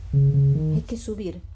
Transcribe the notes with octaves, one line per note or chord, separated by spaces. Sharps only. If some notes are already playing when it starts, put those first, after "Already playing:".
C#3
C#3
D#3